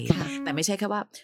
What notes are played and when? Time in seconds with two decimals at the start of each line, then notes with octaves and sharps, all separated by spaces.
0.10 D#3
0.15 C#4
0.20 C#3
0.26 C#4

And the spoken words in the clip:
ค่ะแต่ไม่ใช่แค่ว่า